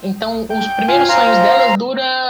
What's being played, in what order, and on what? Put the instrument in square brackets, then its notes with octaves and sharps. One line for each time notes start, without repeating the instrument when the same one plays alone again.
[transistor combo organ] G5
F4 G#5
[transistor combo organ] C5 [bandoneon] F5 A#5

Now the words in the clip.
Então, os primeiros sonhos delas duram